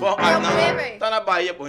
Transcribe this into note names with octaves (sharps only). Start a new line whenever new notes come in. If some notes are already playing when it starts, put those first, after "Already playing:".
Already playing: F#4
G#1 G#2 G#3 B3
G#1 F#2 C#3 G#4
B4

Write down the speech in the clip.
For- É o não, quê, não. Tá na Bahia, pô.